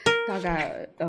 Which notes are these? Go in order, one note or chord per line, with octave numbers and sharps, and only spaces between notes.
A#4